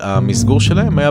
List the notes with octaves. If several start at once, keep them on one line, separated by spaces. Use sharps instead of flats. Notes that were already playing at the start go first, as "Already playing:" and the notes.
B2
A#1 G#2 A#3
A#1 F#2 D#3 G3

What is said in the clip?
המסגור שלהם היה